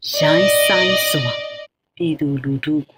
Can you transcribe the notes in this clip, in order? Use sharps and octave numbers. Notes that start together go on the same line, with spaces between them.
D5 D#5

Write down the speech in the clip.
ရိုင်းဆိုင်စွာပြည်သူလူထု